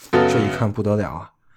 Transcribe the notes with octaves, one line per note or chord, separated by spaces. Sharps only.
F#2 C#3 F#3 B3 A4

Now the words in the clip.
这一看不得了啊，